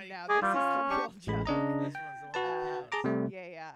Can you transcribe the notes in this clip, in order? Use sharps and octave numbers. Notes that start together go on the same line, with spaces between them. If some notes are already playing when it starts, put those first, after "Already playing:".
G#4 D#5 D6
G3 F4
C#4
D4 G4 C#6
A1 G#3 B5
C#3 D4 D#5 A#5
G5
F#4 B4 A5
G#4 A5 A#5 D6
C3 G3 A3